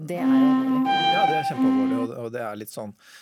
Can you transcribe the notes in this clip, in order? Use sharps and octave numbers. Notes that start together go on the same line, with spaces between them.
C4
G5
C4